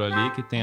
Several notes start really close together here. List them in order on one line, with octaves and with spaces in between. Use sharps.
G4 C5 A4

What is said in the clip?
ali que tem